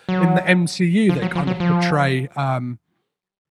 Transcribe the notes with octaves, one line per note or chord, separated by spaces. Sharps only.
F#3
F3
F#3
F3
F#3
F3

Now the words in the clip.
in the MCU they kind of portray um